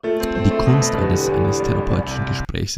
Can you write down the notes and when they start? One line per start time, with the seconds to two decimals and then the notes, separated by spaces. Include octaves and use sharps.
0.04 A3 F4 A4
0.20 C4
0.35 C4
0.51 A3
0.66 B2
0.81 B2
0.97 D3 G4 B4
1.13 E2
1.21 G4 B4
1.29 E2
1.35 A4
1.44 E2 E4 G4
1.60 G3
1.75 G3
1.91 C2
2.06 C3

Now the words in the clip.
die Kunst eines, eines therapeutischen Gesprächs,